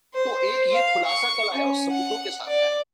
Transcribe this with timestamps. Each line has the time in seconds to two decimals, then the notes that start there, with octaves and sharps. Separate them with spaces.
0.14 C5
0.44 C5
0.73 F5
1.05 C#6
1.54 C#4
1.90 F#5
2.47 D5